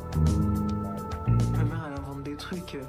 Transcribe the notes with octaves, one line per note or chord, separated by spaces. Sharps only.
D#2
G#2
A#1